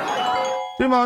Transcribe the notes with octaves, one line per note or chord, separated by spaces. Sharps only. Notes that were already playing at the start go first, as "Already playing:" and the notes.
G#5
F#5
B5
C5
G#5